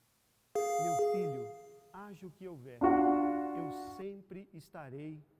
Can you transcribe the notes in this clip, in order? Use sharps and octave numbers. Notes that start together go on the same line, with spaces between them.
G#4 F5
D4 F4 F#4